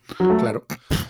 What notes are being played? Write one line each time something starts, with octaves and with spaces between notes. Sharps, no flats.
F#3
A3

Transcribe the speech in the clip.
Claro.